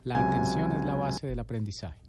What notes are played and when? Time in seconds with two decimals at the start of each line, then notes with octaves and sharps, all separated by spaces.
0.15 C#2 C3 F#3 G#5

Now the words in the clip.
La atención es la base del aprendizaje.